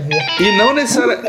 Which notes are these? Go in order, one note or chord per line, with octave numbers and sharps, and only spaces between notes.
G#5
G5
E4
A#4
A#5